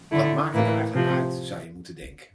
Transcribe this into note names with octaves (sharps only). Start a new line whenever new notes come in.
D3 A3 E4
A2 E3 A#3 E4
C3 F3 C4